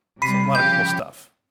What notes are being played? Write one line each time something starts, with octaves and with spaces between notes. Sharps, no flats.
C3 G3 B5 B6 C7 D#7
C#3 F3 G4 G6